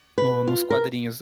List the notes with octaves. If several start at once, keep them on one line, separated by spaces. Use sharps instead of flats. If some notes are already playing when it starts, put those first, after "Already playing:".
B4
F4
A#4